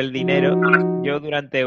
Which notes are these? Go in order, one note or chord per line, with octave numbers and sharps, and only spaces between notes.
F3 D#4 F#4